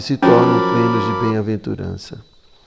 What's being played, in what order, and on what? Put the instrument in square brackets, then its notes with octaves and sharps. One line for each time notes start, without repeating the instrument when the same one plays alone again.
[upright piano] F3 F#3 [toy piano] C#4 [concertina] A#4 B5 D6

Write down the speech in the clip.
se tornam plenos de bem-aventurança.